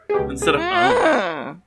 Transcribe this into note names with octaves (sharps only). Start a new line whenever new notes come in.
G#4
C#2 B2 G4
G#4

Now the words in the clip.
instead of oh.